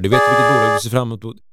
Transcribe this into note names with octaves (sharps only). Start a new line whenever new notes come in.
G#4 D5